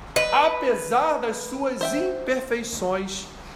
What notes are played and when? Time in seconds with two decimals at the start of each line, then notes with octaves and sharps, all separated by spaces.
0.16 B4 D#5
1.81 C5 E5 G5